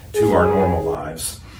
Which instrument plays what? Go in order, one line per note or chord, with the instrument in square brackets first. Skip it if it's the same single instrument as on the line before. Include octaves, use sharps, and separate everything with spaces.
[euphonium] G#4